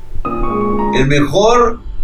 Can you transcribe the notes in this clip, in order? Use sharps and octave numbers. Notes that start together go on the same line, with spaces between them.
A#2 D#6
C#6
G#3
C#6
A#2
A#5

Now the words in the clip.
El mejor